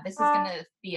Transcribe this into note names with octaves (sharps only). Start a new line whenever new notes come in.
D4